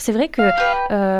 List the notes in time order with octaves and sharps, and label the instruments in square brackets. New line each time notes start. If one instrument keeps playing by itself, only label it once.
[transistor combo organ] F5
[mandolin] G4 B4